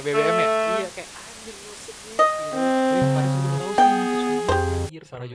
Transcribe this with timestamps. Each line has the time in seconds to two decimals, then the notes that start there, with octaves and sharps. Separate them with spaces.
0.14 A3
2.19 D#5
2.54 C4
3.02 C#3
3.48 G#4
3.78 B3 G5
4.49 F2 G4 C5